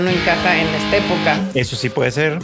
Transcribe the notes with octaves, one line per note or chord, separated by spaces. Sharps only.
D#3 G#3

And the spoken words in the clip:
no encaja en esta época. Eso sí puede ser.